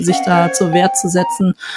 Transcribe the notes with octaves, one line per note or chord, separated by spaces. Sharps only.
C#4 D#5 F5 F#5
C5 C#5 F#5
G5
A#5